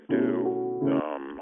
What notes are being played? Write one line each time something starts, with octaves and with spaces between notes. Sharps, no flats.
B2 A3 C#4 E4
F#4
C#3 A3 C#4 E4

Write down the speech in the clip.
do. Um,